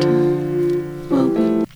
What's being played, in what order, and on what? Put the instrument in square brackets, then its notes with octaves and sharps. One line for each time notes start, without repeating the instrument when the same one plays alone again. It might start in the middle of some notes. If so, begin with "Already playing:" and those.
Already playing: [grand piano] D3 F3 [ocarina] F4
[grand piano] F3
[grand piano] E3 G3 [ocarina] E4
[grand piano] F3 A3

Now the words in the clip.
Mm. Well,